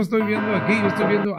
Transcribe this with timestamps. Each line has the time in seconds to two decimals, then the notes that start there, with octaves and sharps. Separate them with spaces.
0.20 A2
0.36 G#2 C3
0.53 A2
0.69 G#2 C3
0.84 C3 D#3
1.01 C#3 E3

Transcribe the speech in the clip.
estoy viendo aquí, yo estoy viendo